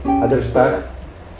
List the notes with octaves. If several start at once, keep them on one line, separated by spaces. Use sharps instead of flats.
C#4 G4 G#4 G5
A#2
D4 G4 A#4 C#5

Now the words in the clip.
Adršpach.